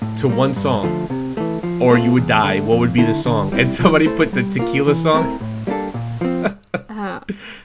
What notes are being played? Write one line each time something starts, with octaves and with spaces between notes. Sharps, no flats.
A2
G3 A#3
G2
D3 F3 A3
C3
E3 A3
F3
A3 C4 F4
E2
D3 A3
F2
D3 A3 E4
D3
G3 C4 E4
F3
A3 E4 A4 C5
G3
A#3 F4
E3
A3 C4 E4 A#4
A2
G3 A#3 D4 A4
A#2
F3 C4